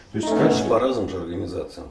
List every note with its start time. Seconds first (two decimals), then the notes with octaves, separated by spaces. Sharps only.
0.23 D#4
0.27 A3
0.32 C#4
0.36 B3